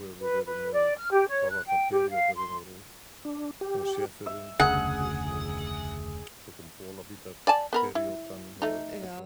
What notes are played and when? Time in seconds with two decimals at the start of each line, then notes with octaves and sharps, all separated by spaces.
0.19 B4
0.45 B4
0.73 D5
0.97 F6
1.11 G4
1.28 C#5
1.50 F#6
1.66 G5
1.92 G4
2.10 F5
2.36 C6
3.25 D4
3.61 G4
4.26 E5
4.60 F1 D2 C#3 G#4 F#5
7.47 D5 G#5 A5
7.73 B3 A#4 B5
7.95 E4
8.62 A3 D#4